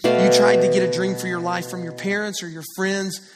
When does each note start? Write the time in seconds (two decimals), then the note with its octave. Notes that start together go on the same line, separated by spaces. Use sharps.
0.04 B2 A3 D5 F5